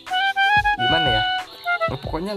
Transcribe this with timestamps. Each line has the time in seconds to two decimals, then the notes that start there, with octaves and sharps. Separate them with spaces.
0.10 F#5
0.20 G5
0.36 G5
0.49 G#5
0.64 G#5
0.78 F#5
1.65 F5
1.80 E5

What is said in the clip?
gimana ya? Pokoknya